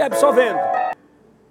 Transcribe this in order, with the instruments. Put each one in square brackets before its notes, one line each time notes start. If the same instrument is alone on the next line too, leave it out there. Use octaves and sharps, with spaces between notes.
[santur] E4 A4 B4 [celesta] C#5
[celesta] F5 C6 C#6
C#5 F#5 G5
[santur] D#5 A5